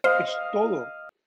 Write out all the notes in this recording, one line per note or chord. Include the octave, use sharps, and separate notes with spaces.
C5 D#5 F5